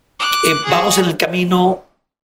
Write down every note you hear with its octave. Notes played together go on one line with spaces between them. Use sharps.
D6 F#6
F#4 G#4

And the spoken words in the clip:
eh, vamos en el camino,